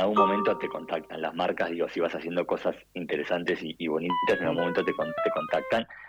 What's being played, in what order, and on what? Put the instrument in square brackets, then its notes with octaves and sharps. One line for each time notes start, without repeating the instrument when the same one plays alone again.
[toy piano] G4 A#5 D6 D#6
[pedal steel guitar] B5
C#5
D3
B4
C#6
D5
E5
D#6
C5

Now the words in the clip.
algún momento te contactan las marcas, digo, si vas haciendo cosas interesantes y, bonitas, en algún momento te, te contactan.